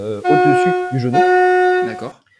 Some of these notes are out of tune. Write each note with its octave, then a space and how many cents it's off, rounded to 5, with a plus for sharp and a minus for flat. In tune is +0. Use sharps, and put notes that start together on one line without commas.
F#4 -35
F#4 -25